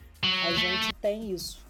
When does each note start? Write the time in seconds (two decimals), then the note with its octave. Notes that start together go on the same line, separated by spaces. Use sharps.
0.24 F#3
0.57 A3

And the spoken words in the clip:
a gente tem isso.